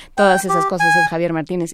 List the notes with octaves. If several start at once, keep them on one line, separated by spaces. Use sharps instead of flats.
G5
G4
G#5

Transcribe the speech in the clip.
Todas esas cosas es Javier Martínez.